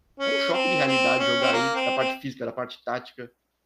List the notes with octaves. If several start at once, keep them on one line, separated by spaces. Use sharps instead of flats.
C#4
C4
C4
C#4
C4
A#3
C4
C4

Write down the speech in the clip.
é um choque de realidade jogar aí, da parte física, da parte tática.